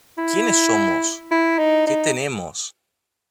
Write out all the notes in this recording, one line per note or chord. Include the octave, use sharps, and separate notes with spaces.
E4
E4
D#4
D#4